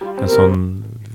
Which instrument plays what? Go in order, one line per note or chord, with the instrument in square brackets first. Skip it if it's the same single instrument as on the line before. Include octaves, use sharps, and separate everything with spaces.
[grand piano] G3 [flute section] F4
[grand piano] C4
[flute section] A#4
[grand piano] C3